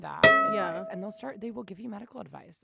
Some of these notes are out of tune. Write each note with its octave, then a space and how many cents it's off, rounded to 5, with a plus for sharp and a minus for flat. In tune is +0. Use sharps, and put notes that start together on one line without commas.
E5 -30